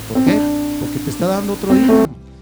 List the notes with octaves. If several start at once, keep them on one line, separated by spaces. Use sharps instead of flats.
C4
D4
C4
A3